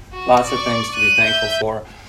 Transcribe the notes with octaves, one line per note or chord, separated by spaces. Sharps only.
F#4
D5 C#6
F#6 D#7
E5 G6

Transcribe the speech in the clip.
Lots of things to be thankful for.